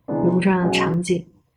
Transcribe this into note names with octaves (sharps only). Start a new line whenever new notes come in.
C3 E3 G#3 B3 D4
B1 B2 G#3 C#4 F#4